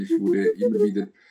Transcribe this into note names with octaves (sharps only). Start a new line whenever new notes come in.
E4
F4
A4
B4
A4
G#4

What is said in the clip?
Ich wurde immer wieder